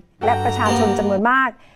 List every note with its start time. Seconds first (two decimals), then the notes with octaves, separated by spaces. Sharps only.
0.21 G2 F#4 A4 G5 A#5
0.66 A#3 B3 G4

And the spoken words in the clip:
และประชาชนจำนวนมาก